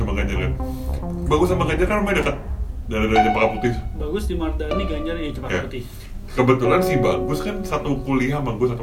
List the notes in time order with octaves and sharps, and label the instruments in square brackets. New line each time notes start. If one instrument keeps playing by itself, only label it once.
[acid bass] A#1
C3
C4
C#2
F3
F2
C3
F#1
G#3
[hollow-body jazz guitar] F#5
D5
[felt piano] F#4 C#5 F#5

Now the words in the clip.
sama Ganjar kan. Bagus sama Ganjar kan rumahnya dekat dari dari Cempaka Putih. Bagus di Mardani, Ganjar ya Cempaka Ya. Putih. Kebetulan si Bagus kan satu kuliah sama gue satu